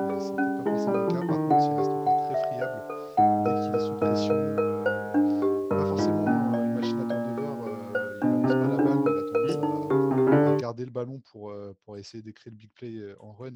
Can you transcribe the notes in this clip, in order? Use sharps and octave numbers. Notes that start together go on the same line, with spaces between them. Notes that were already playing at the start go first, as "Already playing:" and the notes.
Already playing: G3 C#4
G#4
C#4
G#3 E4
G3
A4
F3
E4
D#3
D3 F#5
G4
F#5
E5
C5
A4
G#2 F#5
A#4
A#4
G#2 A#4
A#4
A#4
C5
D4
G4
G2 A#4
G#2 F4
A#2 C#4
D5
F4
D5
G#4
G#4
C5
B2 D4
C3
C5
C#3
D3 D4
C#3
A#4
A#4
D3
D#4
C#3 G4
C3
G4
C#3
D3
G4